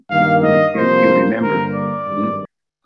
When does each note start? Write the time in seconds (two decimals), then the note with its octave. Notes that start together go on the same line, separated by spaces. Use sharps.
0.11 G2 D#3 A#3 F5
0.44 D#5
0.76 C2 C3 F3 A#3 C5
1.41 G2 D3 G3 A#3 A#4
1.74 D5
2.06 G#1 G2 D#3